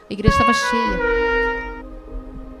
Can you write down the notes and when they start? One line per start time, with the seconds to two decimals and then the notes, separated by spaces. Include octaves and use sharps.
0.26 C#5
0.63 B4
1.00 A#4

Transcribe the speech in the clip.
A igreja estava cheia.